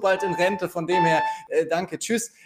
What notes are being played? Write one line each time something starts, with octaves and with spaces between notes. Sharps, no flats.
A5
A5